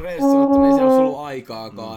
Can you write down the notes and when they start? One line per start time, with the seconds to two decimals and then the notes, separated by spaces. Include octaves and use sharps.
0.20 C#4
0.48 C#4
0.78 C4